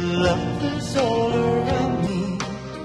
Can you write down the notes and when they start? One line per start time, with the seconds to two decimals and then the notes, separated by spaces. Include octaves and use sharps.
0.17 F#1 E2 B2 D4
1.30 E1 E2 B2 F#4
1.87 E4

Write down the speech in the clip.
Love is all around me,